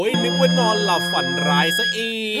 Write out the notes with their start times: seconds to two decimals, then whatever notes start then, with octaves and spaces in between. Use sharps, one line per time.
0.14 F3 G#6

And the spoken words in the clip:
นึกว่านอนหลับฝันร้ายซะอี